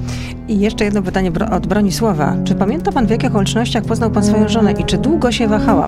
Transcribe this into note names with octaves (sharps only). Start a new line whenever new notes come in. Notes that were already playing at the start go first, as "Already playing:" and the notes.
Already playing: E2 B2
D2 C#3 B3
C#2 B2 A3
D3
D2 C#3 F#3
E2 C#3
E2 B2
G#3
D2 C#3 G#3
A3
E2 B2 C#4